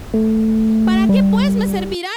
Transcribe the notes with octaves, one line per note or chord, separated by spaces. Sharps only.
A3
G3